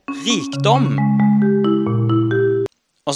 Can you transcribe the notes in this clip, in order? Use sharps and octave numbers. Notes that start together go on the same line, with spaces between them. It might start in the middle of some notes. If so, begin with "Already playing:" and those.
C#4
C#4
C#3
C#4
G#3
G#3
G4
E4
A#2
E4
G4